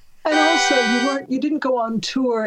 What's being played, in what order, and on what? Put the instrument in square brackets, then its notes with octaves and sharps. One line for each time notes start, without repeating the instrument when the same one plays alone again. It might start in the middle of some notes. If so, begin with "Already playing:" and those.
[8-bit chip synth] G4 G6 [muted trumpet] B4 [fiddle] F#5 [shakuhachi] G5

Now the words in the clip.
And also, you weren't, you didn't go on tour.